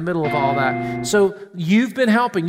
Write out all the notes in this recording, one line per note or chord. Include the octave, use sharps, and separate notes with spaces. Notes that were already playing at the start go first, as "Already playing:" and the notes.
B2 F4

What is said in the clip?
middle of all that. So you've been helping.